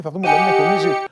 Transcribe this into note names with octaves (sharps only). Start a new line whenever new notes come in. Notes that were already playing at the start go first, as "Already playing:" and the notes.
G4 D#5 F#5 G#5 C#7 D#7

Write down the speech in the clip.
Θα δούμε δηλαδή να χιονίζει